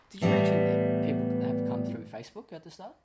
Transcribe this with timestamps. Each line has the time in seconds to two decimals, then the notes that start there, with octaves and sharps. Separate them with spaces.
0.21 A2 E3 G3 B3